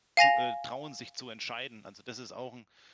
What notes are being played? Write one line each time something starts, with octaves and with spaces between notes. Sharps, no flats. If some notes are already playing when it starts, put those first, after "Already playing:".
F5 G#5 A#6 F7